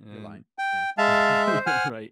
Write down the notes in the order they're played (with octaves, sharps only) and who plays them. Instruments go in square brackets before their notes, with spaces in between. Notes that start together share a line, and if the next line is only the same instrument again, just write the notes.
[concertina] G5
[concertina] G#3 E5 [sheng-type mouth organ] F5 A5
[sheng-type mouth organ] C5
[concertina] F#5 G#5 F6